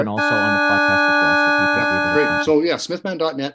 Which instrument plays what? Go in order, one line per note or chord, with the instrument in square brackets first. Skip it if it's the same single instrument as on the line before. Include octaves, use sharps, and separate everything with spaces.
[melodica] D4 G#5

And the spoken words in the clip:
and also on the podcast as well, so people yeah, will be able to. Great. So yeah, SmithMan.net.